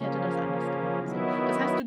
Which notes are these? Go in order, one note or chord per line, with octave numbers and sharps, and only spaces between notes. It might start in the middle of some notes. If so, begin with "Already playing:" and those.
Already playing: C#3 F3 A#3 C#4
D#3 F#3 B3 E4